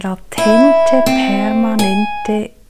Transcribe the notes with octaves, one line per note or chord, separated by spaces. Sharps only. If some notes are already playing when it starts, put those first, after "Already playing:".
E4
C4
G#5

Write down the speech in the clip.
latente, permanente